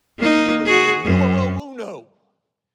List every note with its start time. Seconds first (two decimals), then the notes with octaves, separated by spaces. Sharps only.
0.19 A#3 D#4
0.65 F#4 G#4
1.04 F#2